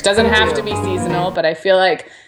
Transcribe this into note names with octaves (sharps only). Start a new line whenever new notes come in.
E2 A#3 A#4
C#3 G#3
G2 G#3 G#4
G#3 G#4
E3 A#3
D#3 D#4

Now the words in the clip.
Doesn't we have do. to be seasonal, but I feel like